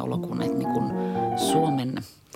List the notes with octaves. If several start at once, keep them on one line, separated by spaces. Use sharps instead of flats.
F3
A#3 C#4 E4
B2 G#5
F#3 A#3
A#2 G5
F#5
G3 A#3 C#4 E4
G5